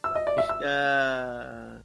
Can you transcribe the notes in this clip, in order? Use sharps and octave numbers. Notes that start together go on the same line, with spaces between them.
E6
D#5
D5
E5
E6